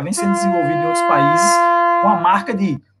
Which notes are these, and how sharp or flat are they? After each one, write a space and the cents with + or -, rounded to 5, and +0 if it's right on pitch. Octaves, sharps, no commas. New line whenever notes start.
F4 -25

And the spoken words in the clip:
vem sendo desenvolvido em outros países, com a marca de